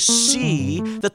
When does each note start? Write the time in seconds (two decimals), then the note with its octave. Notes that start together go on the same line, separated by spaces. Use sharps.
0.09 A#3
0.28 C#4
0.42 D#3
0.59 G2
0.79 A3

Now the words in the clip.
see that